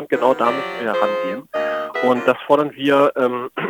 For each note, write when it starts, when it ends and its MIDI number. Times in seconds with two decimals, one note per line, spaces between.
0.14 0.42 51
0.14 0.42 58
0.14 0.42 59
0.44 0.82 53
0.44 0.82 54
0.44 0.82 67
0.44 0.82 74
0.93 1.33 53
0.93 1.33 68
0.93 1.33 72
1.54 1.86 38
1.54 1.86 58
1.54 1.86 75
1.94 2.08 66
1.94 2.08 68
1.94 2.08 70
1.94 2.08 71
1.94 2.08 76
2.16 2.28 50
2.16 2.28 51
2.16 2.28 58
2.16 2.28 61
2.16 2.28 65